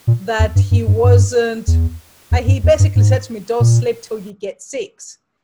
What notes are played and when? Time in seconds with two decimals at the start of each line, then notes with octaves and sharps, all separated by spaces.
0.07 A#2
0.39 E2
0.55 G2
0.71 G2
0.87 G2
1.04 G2
1.67 E2
2.31 E2
2.47 G2
2.63 E2
2.79 G2
2.95 G#2
3.60 A#2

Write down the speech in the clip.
that he wasn't, uh, he basically said to me, Don't sleep till you get six.